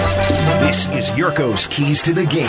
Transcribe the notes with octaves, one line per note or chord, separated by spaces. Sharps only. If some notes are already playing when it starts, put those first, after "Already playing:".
Already playing: F#2 D5
F#2
F#3
C#3
D3